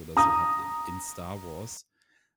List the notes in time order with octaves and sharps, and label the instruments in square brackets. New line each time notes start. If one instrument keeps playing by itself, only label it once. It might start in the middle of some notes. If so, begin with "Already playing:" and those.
[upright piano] A#5 D#6